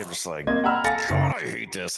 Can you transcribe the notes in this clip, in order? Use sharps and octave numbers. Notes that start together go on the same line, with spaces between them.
A#3 C4 D#5 G#6
F#5 G5 A#5 B5 E6 F6
A4 F5 G#5 A6 A#6 C#7
F#1